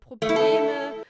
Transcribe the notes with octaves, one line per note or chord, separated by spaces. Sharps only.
A3
E4
A4